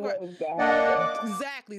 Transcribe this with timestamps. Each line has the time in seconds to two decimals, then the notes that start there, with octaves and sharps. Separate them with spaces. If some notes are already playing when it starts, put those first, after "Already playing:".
0.59 A#3 D4 D5 D#5 F#5
0.98 D6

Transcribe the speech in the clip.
knew background. was gonna happen. Exactly.